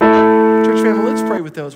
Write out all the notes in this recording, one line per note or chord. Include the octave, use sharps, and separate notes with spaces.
A3 E4 A4 E5